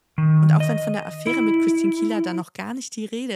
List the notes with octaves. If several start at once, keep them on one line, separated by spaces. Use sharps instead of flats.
D#3
D#5
E4